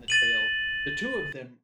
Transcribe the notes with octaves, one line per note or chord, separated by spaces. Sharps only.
A6 D#7 F#7